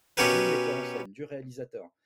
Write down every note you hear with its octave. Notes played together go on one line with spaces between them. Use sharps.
B2 C#4 F#4 G4 A#4 B4